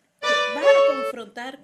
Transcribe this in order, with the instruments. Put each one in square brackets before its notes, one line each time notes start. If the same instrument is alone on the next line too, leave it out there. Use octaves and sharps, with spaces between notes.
[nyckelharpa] B4 [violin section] D5
[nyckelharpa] A4 [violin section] C#5